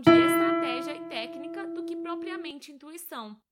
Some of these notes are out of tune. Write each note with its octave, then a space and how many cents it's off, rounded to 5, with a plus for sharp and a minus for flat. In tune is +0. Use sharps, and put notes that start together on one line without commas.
E4 +25